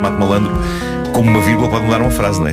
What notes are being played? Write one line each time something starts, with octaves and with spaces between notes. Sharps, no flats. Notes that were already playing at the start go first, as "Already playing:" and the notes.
Already playing: G#3 F#4
F3
B3
D#3 D#4
A#3
D#3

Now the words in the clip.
tomate malandro, como uma vírgula pode mudar uma frase, não é?